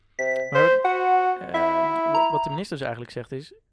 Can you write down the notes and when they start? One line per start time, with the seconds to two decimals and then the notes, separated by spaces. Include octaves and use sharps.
0.19 C3 B6
0.55 C5
0.85 F#4 F#5
1.54 E4 E5
2.15 A#5